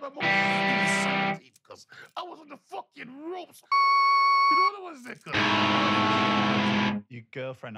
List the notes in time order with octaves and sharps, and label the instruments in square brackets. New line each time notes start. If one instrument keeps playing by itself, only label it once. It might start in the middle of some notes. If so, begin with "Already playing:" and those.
[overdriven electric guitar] E3 G3
[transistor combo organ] C#6
[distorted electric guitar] C2 B2 [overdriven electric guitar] G#2 [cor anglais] A3